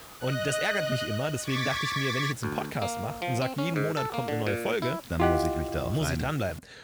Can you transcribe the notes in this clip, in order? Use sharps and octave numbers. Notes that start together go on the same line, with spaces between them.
D#5 F#6
C#6 D6 G#6 A6 B6
D2
A#3
F3
C4
C#4
G#2
A4
A#3
D3
A#2
E4
E4 F4 G4 D#5 F5 F#5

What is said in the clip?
Und das ärgert mich immer. Deswegen dachte ich mir, wenn ich jetzt einen Podcast mache und sage, jeden Monat kommt eine neue Folge, dann muss ich mich da auch muss rein. ich dranbleiben.